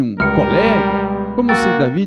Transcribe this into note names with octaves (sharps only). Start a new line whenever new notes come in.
C#2 G3 A#4 F6 C#7
A#3 F#4 G5 E6 A6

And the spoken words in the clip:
um colega, como se Davi